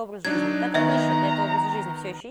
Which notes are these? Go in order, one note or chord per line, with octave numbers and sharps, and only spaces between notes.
F#3 D4 D#4 G#6
D#3 B3 D#5 E5 A#5